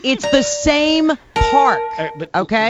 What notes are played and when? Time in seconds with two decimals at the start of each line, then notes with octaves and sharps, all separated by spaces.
0.23 D5 A#5
1.36 A#4 A5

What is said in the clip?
It's the same park. Uh, but, Okay.